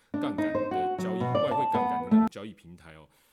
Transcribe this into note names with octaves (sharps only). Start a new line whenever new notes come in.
D4
D#4
C5
F#4
F#3
B2
D5
A5
B3
A3